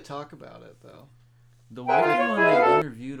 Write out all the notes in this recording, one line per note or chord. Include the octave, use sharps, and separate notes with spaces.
G#4 A#4 C5 E5 F#5 G5
F4
C#5
G#3 E4 G#4
B3 F5
D2 A4